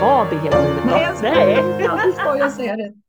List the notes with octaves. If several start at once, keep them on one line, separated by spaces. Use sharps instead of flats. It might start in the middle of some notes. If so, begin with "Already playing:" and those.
Already playing: F#2 D#3 C#5 D5
E2 C#3 F3 D5
D5
G#2 D#3 C5
C5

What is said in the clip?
vara det hela livet då? Nej, jag ska Nej. inte alltid skoja säga det.